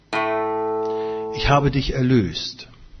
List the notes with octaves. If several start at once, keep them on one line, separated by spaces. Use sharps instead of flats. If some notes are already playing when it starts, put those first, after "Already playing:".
A2 A3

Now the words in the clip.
Ich habe dich erlöst,